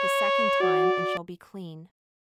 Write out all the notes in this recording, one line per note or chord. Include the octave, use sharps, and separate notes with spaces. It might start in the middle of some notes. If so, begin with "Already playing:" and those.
Already playing: C#5
F#4 D5